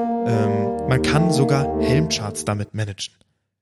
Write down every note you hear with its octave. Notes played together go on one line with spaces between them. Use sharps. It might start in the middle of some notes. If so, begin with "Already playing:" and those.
Already playing: A#3
G3
D#2
D#3 A3
A#3
D#2 A#3
A3